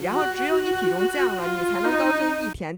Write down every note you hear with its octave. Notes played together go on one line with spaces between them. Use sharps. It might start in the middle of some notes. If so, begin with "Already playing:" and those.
F#4
F#4
F#4
F4
D#4